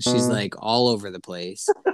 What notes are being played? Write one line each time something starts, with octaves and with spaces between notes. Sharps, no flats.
B2